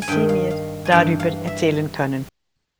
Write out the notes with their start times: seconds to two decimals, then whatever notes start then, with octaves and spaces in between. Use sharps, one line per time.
0.02 G#5
0.08 G2 D#3 G5
0.29 F5
0.50 F5
0.85 G#5
0.92 G2 E3 G5
1.20 F5
1.47 E5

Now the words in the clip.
Sie mir darüber erzählen können.